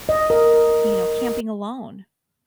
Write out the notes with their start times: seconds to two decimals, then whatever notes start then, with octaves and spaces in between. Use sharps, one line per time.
0.09 D#5
0.30 A#4